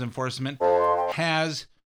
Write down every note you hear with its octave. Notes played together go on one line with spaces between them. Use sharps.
F2 F3 A5
C6
G5